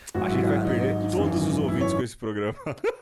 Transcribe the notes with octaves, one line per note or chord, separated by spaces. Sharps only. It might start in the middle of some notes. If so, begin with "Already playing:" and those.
G#1 G#2 F#3 F#4
E4
D#4
G#1 F#2 E3
E4
C#5